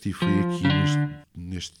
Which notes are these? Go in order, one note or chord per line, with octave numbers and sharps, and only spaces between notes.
F3
C#3
D3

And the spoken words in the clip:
tive foi aqui neste, neste